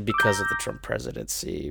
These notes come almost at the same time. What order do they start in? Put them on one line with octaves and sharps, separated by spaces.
E6 D6 G6 A#5 A#6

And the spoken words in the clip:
because of the Trump presidency,